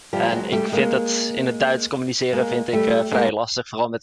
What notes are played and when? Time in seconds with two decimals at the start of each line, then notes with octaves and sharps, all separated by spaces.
0.13 F3 G3
0.32 F#3 G#3
0.52 G3 A3
0.72 G#3 A#3
2.33 G#3 A#3
2.73 G3 A3
3.12 G#3 A#3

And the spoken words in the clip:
En ik vind het in het Duits communiceren vind ik eh, vrij lastig, vooral met